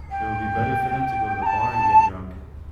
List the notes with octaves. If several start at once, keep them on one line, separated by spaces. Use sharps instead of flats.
G5
A#5
A5